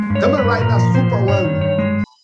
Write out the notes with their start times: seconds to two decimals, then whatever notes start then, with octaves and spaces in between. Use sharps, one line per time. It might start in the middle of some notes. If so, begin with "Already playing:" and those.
Already playing: G#3
0.10 G2
0.15 C#5
0.27 G2
0.38 B4
0.44 G2
0.61 A#2 A#4
0.78 F3
0.94 A#2 C5
1.11 A#2
1.28 G2 C#5
1.44 D#3
1.61 G2 C#5
1.79 G#3